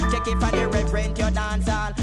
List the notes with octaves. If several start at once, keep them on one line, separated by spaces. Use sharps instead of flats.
A2 D6 A6
F#2 F#4 A4 B4 D5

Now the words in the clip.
Take it from the reverend your dance hall.